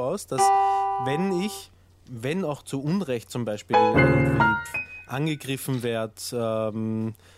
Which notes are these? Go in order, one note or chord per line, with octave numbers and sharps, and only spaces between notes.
G4 B4
A4 B4 G#5
D#2 A#2 C#3 C5 F#6 C7
A#5 F6
D#7